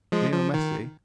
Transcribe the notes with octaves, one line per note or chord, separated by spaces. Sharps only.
F3 G#3
F3
D#3